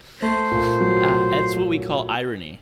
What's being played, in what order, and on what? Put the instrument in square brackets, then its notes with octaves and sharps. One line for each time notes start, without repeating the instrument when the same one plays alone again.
[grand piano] A3 [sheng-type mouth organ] C5
[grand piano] A#2
F#3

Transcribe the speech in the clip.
And um, That's what we call irony.